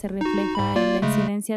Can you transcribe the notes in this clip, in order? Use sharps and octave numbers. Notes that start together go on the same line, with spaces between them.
D#4 F#4
G#2 B5
A#3 F4 D5
C#3 G#3 A3